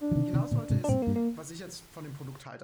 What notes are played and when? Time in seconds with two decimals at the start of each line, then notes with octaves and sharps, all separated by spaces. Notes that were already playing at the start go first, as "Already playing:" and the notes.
Already playing: D4
0.11 F3
0.15 C3 D#3
0.33 C3 D#3
0.51 A#2 D3
0.70 G#2 C3
0.84 D4
0.88 G2 A#2 C4
1.02 A#3
1.07 G2
1.16 A#3